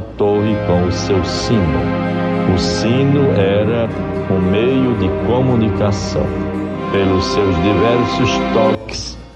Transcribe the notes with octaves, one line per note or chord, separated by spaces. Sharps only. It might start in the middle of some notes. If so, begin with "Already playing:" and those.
G#2 F3 G#3 C4
F#2 D#3 G3
E3 G3 C4 F4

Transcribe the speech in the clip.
torre com o seu sino. O sino era um meio de comunicação. Pelos seus diversos toques,